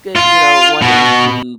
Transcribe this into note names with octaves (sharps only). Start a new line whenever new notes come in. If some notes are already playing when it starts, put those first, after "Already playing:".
F4
B2